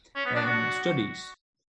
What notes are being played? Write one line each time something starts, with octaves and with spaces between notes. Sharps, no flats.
C#4
B3
D4
F#4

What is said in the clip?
um, studies,